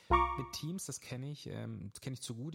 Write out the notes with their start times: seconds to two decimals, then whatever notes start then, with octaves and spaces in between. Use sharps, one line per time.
0.10 C2 F4 A#5 C#6 D6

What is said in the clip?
Mit Teams, das kenne ich, ähm, kenne ich zu gut.